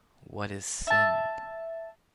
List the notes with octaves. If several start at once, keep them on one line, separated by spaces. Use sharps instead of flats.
E5 A5